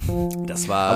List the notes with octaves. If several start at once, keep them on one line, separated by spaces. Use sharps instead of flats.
F3